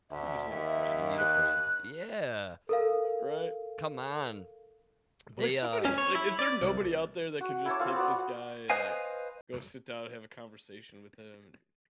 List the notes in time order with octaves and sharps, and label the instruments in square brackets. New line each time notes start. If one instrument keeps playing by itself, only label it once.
[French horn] D2 [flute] E5
[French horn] D#2
[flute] F#6
[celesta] A4 A#4 F5
[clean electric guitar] C#4
C#5
E4
D5
C2
[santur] F#4
E4 A4 C#5 D6
C4 F4 F5
B3 F#4 D5
[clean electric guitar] B4 C5 D#5 F5 G#5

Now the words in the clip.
You just need a friend, You need a friend. Yeah. right? Come on. Like They, uh, somebody, like, is there nobody out there that could just take this guy and like go sit down and have a conversation with him?